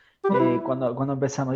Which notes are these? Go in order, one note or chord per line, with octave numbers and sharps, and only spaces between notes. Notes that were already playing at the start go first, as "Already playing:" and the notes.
G4
G3
B4
E4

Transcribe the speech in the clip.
eh, cuando, cuando empezamos.